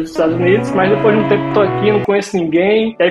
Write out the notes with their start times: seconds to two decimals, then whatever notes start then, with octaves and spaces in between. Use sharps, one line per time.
0.16 D#4
0.26 B2 C#4
0.41 C#4
0.57 B3
0.67 C#4
0.73 C#3 D#4
0.85 E4
0.96 E4
1.08 D#4
1.20 E4
1.35 E4
1.51 F#4
1.67 B2 B3 F#4